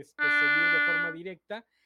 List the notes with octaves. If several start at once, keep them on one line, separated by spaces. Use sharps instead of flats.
D4